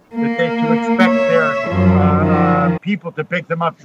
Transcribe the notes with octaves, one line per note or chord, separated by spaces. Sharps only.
A#3
C#5 E5
F#2 F3
D#3 F3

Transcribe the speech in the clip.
that they to expect their uh, uh, people to pick them up.